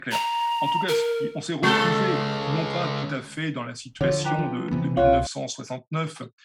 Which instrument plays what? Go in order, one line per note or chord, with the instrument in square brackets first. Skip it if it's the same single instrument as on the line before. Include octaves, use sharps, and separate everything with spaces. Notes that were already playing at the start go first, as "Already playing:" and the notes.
[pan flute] A#5
A#4
[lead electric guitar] C#2 [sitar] G#3 A4
[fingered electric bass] D3 F3 [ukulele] C#5
[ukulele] G4 B4 A#5
[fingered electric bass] F3
C3 E3 B3
[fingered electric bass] C2 B2 [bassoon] F4 [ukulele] F#4 C#5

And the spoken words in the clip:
claires. En tout cas, on s'est retrouvé non pas tout à fait dans la situation de, de 1969